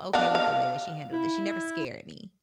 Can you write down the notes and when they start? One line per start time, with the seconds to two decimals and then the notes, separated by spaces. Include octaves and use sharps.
0.13 B3 D4 F5
0.35 F5
1.13 E4